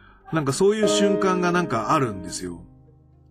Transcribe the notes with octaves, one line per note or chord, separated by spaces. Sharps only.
G#3 D#4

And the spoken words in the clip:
なんかそういう瞬間がなんかあるんですよ。